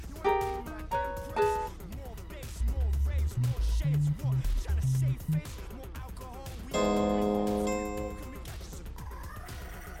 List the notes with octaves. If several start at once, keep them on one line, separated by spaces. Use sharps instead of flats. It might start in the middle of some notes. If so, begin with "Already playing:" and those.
G4 G#4 A#4 A#5
D#4
B4 C#5 A#5
G#4 B4 D#5 A5
A#1
C#2
D2
B2
A1
D3
C3
D#1
D2
C3
D#3
E2 G#2 G#3 C5
C5